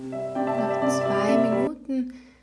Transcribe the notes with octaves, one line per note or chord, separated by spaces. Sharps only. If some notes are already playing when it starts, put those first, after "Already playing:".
Already playing: C3
G3 E5
C3 D5 G5
E5 A5
G3 D5 G5
E5
C3 D5
E5
G3 D5
C3 E5
G3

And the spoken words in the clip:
noch zwei Minuten